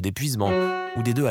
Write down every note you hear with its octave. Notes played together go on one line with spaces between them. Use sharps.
F#3 F#4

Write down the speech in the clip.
d'épuisement, ou des deux à